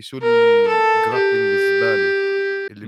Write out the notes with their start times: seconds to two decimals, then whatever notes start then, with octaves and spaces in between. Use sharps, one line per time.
0.22 A#4
0.68 A4
1.14 G4